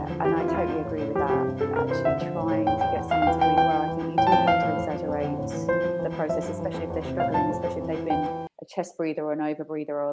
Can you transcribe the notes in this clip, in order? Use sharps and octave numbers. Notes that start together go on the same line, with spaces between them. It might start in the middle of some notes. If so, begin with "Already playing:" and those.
Already playing: E2 D3
F3
E2 G4
E3 F4
E4
E2 F4
E2
A2
A2
F3 G4
C3 G4
G2
G2 A4
C3 A#4
E3 C5
D3 E5
F3
A2
A2
E2 G5
E2 G5
E2
E2 F5
F5
E3 G5
E3 G5
E3 G5
E3
E3
E3
A2 G5
A5
F3 G5
E3 F5
A2
F2
F3
F2
D3
A2
E3
F3 C5
F3
E3
E3
F3 E5
G2
E3
F2
E2
C3
A2 F5
F3 A5
F2
F2
E3
E3
E3 G5
E3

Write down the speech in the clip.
and I totally agree with that. Actually, trying to get someone to breathe well. I think you do have to exaggerate the process, mm. especially if they're struggling, especially if they've been a chest breather or an overbreather or